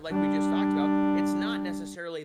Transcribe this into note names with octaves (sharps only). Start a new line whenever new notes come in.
G3 D4